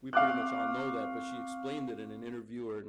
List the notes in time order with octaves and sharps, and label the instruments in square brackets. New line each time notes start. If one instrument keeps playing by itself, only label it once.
[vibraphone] C4 C#6 [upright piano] F5 D6 F#6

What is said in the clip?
we pretty much all know that, but she explained it in an interview or in